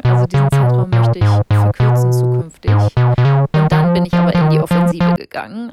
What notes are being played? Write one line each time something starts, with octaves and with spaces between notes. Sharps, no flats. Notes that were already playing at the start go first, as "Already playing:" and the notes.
B2
C#3
C#3
B2
A#2
G#2
G#2
B2
G#2
B2
B2
C#3
D#3
D#3
F3
F3
F3
D#3
F3
F3